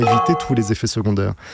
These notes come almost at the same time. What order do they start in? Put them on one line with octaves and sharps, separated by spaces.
A#4 F#5 C#6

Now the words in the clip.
éviter tous les effets secondaires.